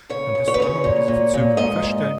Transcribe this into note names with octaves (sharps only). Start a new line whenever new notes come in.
C#3 C#5
C#3
C#5
B4
C#3 C#5
A#2
A#2
A#2
G#2 D#5
G#2